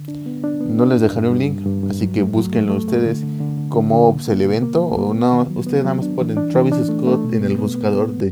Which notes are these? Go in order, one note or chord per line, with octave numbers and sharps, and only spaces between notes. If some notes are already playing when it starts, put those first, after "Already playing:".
Already playing: D3
D4
B3
D4
B3
D4
G2
G2
G3
G2
G2
G2
F#3
A3
F#3
A3
A3
A3
D3
D3
D3
D3
D3
D3
A#3
A#3
B2
A#3
F#3
A#3
B3
D#3
F#3
B3
F#3
D4
E3
D4
E3
D4
A3
A3
B2
B3
B3
B3
B3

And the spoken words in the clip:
No les dejaré un link, así que búsquenlo ustedes como el evento o no, ustedes nada más ponen Travis Scott en el buscador de